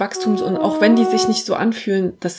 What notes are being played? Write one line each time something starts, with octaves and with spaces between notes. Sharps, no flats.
F#4
D#4
F#4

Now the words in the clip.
Wachstums und auch wenn die sich nicht so anfühlen, das